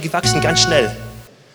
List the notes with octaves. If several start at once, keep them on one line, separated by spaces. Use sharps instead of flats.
A#1 A2 F#4 F#5